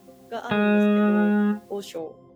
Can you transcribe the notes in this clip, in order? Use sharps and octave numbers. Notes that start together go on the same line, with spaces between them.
G#3